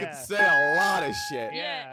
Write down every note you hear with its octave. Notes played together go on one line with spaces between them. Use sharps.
G#5